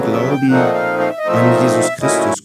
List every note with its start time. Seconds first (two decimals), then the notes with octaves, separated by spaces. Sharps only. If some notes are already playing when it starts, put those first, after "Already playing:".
Already playing: F2 C#3 F#3 B3
0.12 E5
0.29 G5
0.48 A#2 F3 A3 C4 D#4 F#5
0.74 F5
0.99 F5
1.10 E5
1.18 D#5
1.25 A#2 F3 A3 C4 D#4 E5
2.01 A#2 F#3 A3 C#4 E4 D#5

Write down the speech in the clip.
Glauben an Jesus Christus